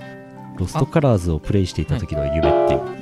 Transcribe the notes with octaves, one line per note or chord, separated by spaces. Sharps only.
E5
F4 G#4 D5
F#4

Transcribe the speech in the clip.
ロストカラーズをプレイしていた時の夢って